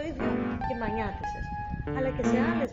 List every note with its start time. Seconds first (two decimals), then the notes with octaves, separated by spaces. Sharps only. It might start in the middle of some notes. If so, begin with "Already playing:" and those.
0.19 G2 A#2 G3 A3 B3
0.61 G5 A5
1.24 G#5
1.87 D3
2.24 A#2 A3 A#3